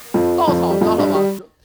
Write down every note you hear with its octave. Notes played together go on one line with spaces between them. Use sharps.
F2 F3
F2 F3
G3
F2 F3
G2 G3
G3